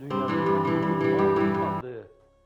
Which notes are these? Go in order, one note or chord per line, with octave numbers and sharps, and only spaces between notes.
G2 C4
E3 G3 D4
G2
E3 G3
G2
E3 G3
G2 G4
E3 G3
G2